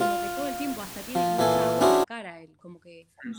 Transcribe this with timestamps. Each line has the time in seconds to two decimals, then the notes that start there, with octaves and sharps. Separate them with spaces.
0.01 F4
1.15 F3
1.39 A#2 E3 A4 G#5
1.81 C#4 D4 E4 F#4 G#4 C5